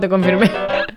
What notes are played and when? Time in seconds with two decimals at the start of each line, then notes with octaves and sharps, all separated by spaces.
0.22 G3 C4 C#4 C5
0.38 A3 D#4 F#4
0.54 F#3 G3 B3 E5
0.68 G3 C#4 E4 A#4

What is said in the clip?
te confirmé.